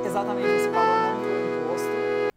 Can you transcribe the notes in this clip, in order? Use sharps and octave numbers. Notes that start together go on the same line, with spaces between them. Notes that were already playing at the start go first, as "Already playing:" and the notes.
Already playing: B2 B3 E4 B4
G#4
A4
G#4
G#4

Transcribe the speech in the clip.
Exatamente, esse valor não inclui imposto,